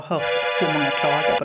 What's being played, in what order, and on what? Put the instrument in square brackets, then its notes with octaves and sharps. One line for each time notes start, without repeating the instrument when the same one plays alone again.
[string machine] B4 D5 F5 G#5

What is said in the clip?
har hört så många klaga på